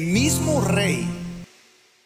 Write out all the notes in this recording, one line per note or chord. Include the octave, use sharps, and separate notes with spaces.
F2 C3 F3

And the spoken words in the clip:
mismo rey